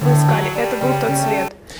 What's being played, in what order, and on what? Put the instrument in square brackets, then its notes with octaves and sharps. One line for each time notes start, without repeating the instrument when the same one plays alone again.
[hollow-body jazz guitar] D2 D3 [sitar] A2
[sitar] F#3
G3
[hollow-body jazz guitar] C#3 C#4 [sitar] G3
[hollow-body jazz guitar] C#3 C#4
[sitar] A3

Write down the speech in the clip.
вы искали, это был тот свет.